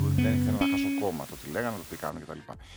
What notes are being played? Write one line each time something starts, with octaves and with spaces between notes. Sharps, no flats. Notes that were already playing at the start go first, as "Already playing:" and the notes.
Already playing: F#2 C#3
B3
C#4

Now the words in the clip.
Δεν ήθελα να χάσω κόμμα το τι λέγανε, το τι κάνουν κτλ.